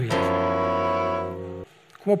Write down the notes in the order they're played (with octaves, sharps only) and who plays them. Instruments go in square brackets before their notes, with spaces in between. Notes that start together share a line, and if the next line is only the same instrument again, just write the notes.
[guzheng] F#2 F3 [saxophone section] B3 E4 C#5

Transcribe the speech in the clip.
vidas? ¿Cómo